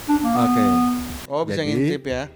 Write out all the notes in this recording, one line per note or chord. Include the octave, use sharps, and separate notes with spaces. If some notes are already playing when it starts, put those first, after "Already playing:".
D4
A#3
B3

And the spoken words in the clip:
Oke. Oh, bisa Jadi- ngintip ya.